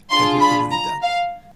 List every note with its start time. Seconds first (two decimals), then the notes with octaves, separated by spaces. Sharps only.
0.11 D4 F4 G#4 C6
0.41 B5
0.72 A#5
1.03 F5